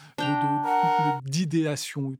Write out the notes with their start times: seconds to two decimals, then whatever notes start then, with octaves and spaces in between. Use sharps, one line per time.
0.18 D4 G5 A#5
0.65 A#4 F#5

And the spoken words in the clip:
de, d'idéation.